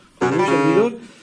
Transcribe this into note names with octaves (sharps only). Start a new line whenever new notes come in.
F#2
G2
G3
C#3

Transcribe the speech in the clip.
como un servidor.